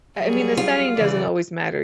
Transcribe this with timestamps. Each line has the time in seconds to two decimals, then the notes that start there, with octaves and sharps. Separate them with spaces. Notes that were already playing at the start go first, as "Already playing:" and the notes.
0.19 F#3 G3 G#4
0.57 F4
0.95 C#3 E3 D5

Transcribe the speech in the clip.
I mean, the setting doesn't always matter.